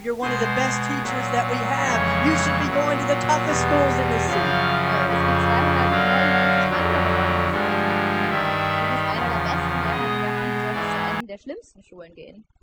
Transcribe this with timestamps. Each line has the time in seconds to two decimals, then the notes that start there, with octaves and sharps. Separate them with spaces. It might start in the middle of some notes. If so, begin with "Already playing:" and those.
0.21 B2 G#3 C5
1.02 A#2 F#3
1.83 F2 C#3 E3 G#3 C#5
2.65 A#2 F#3
3.45 E2 B2 G3
4.26 F#2 C#3 F3 F5
5.07 F2 C#3 F3
5.88 F#2 D3 F#3 F5
6.68 F2 D3 F#3
7.49 G2 D3 F3 G#3
8.30 G2 D#3 G3 E5
9.11 E2 C#3 F3
9.92 B2 G#3 D#5
10.73 G#2 E3 G#3 D5